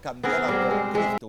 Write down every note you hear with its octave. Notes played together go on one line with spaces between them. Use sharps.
B3 C4 G#4 A#4
G3 C4 A#4 C5
G#3
G#3 E5